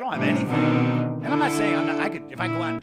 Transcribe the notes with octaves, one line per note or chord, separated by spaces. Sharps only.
A2 C3 E3 G3 D4
B2 D3 D#3 C4 D4 D#4
D3 D4 E4 A4
A#2 E4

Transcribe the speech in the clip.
don't have anything. And I'm not saying I'm not. I could if I go out and